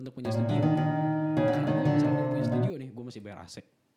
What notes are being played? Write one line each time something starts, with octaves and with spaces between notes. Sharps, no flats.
A2
A#2
D3
D#3
D#3
C#3
D3
D#3
D3
C3
A#2
B2